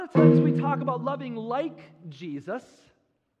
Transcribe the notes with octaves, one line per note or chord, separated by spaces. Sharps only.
D#3 E3 B3 E4 A#4 D#5